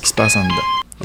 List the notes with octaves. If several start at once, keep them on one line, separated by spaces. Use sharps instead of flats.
G#5
C6